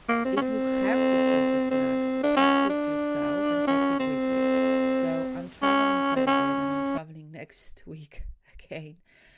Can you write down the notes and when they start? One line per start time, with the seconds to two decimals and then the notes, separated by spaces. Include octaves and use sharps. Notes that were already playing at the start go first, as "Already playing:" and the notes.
0.09 A#3
0.25 C4
0.37 C#4
0.42 C4
1.71 C4
2.23 D4
2.37 C#4
2.70 D4
3.67 C#4
4.00 C4
5.62 C#4
6.17 C4
6.27 C#4